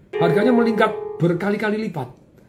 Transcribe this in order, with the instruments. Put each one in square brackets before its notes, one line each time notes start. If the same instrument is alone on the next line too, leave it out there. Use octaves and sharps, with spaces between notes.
[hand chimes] F#4 G#4 A4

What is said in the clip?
Harganya melingkar berkali-kali lipat.